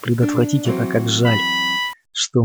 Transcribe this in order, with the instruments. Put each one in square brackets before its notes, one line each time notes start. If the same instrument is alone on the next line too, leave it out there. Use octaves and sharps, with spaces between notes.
[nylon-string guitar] D4
E3 F#3 C4
[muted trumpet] B5